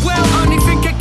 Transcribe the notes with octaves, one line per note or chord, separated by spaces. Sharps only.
F#2 D#3 G#3 B5
C6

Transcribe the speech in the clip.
will only think